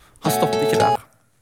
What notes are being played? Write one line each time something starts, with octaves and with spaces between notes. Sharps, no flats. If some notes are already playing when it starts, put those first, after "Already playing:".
B2 A3 C#4 F#4
A4
A4
G#4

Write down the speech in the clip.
Han stoppet ikke der.